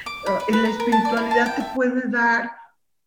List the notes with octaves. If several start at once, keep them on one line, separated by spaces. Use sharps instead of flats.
D6
B5
B4
B4
A#5
A#4
A5
D5
E4
A5
G5
E5